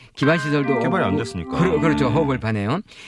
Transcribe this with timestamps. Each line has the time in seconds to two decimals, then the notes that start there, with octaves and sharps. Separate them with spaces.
0.23 G#3 C6 G6
0.64 A#3 G4
1.42 C4
1.72 A3 D4